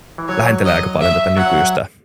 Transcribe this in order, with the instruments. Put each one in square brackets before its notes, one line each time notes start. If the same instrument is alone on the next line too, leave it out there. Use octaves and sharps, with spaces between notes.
[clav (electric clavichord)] E3
[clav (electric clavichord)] F#3 [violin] C#5
[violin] D#5
E5
[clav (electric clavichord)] F#3 [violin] F#5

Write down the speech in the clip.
lähentelee aika paljon tätä nykyistä